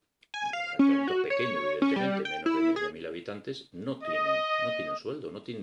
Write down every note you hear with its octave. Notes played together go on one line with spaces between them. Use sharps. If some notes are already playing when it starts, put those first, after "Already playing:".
G#5
F5
C#4
F#4
C#5
C#4
G3
G5
E4
G#4
D#5